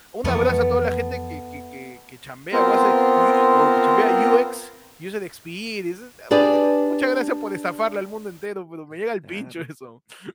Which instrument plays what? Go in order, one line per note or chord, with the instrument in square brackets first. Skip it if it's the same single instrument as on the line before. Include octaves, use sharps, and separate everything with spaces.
[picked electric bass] F2 E3 [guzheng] A3 B3
[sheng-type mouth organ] B3 C4 F4 A#4 C5
[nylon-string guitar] D4 G4 G#4 B4 D5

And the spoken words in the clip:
Un abrazo a toda la gente que, que, que, que chambea o hace, o que chambea UX, User Experience. Muchas gracias por estafarle al mundo entero, pero me llega el pincho eso.